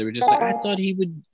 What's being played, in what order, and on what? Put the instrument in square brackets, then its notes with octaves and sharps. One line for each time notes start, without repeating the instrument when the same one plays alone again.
[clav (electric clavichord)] B3
G#4
D4
A#3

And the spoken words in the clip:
They were just like, I thought he would